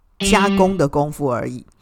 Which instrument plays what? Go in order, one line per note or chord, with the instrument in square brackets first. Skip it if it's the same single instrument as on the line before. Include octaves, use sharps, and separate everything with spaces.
[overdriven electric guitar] G3